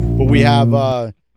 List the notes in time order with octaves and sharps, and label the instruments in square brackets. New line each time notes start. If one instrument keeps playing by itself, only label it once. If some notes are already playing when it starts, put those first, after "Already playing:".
Already playing: [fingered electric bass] A#1
A#2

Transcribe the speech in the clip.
but we have uh,